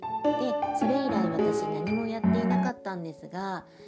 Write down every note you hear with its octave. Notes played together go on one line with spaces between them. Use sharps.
A5
D4
G5
C#4
A1
G#3
D7
F#2
G#5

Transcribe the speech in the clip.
で、それ以来私何もやっていなかったんですが、